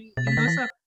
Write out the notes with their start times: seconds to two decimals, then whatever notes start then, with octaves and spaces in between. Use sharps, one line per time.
0.17 B2 A6
0.27 C3 B6
0.32 A6
0.37 D3 A#6
0.47 E3 A6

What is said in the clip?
Indosat?